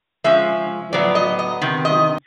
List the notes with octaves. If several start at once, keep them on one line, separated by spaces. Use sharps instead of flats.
F3 G#3 C#4 E5
A2 F#3 B3 D5
D#5
D#5
C3 D#3
D#5